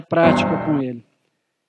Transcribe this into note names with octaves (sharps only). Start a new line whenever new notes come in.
B1 E2 G2 B2 C5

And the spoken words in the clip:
prática com Ele.